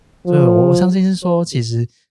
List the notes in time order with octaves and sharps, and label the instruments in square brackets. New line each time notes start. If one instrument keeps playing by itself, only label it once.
[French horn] F3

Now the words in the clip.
所以我我相信是说，其实。